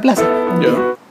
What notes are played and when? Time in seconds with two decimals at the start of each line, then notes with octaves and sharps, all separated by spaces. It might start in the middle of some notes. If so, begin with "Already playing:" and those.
0.16 B3 E4 A4
0.47 B3
0.77 F#4 B4